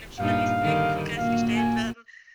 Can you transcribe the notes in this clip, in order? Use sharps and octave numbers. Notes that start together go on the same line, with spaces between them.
G2 A#2 D#4 F5
D3 D#3 G3
A#2 A#3 F#4 F5
G#5